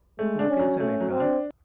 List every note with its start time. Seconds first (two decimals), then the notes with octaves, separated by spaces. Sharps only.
0.19 G#3 A3
0.39 D4
0.49 C#4
0.59 F#3
0.80 A3 C#4
1.00 F#3
1.11 C4
1.20 D4